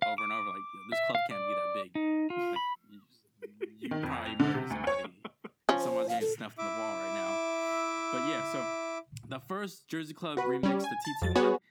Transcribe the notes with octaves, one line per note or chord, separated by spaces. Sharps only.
F5
D6
E5
F5
D5
D#4
F4
B5
D#3
F2
F7
D3
C3
D2
C#5
F3 C#4
C5
F5
A4
E4 E5 D6
F#4 B4
G3 C#4
G#5
A5
F2 A6
B3 F#4 G#4 B4 C#5